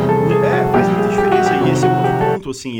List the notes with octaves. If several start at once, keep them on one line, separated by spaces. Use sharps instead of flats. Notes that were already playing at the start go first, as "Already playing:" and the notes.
Already playing: F1 E2 C3 E3 G3 G#4
A4
G#4
F#4
A#1 A#2 G3 G4
G#4
G4
F#4
G4
F1 F2 C3 D#3 F#3 F#4
F#4
G4
A4